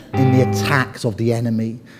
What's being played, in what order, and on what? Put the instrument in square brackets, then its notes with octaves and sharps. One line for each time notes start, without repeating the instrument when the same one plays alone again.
[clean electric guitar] G#2 G4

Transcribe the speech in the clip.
in the attacks of the enemy?